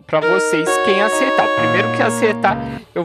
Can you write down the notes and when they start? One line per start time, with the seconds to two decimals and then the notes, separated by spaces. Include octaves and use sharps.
0.21 D#4 A#4
0.67 F#4 C#5
1.12 D#4
1.57 A#2
2.03 A#3
2.49 C#2